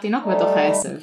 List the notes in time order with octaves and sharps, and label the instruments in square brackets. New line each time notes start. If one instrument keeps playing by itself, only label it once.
[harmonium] G3 A3 D#4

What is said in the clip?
תינוק בתוך העשב.